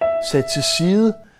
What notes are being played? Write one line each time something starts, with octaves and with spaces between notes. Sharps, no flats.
E5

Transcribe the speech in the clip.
sat til side,